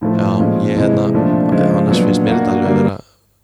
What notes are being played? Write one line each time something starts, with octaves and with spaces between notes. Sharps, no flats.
A2 F3 A3
A#2 F3 G#3 C#4
C3 E3 G#3
A#2 F3 A3 D4
C#3 F3 G#3
A#2 F#3 B3 D4
A#3 D4 F#4
D3 G3 A#3